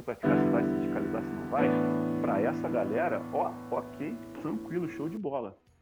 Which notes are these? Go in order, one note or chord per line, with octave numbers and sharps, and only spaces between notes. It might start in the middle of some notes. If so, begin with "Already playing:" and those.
E2 D3 G3 B3 E4
A2 E3 B3 D4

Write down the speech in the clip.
é que vai ficar, se vai se descalizar, se não vai. Para essa galera, ó, ok, tranquilo, show de bola.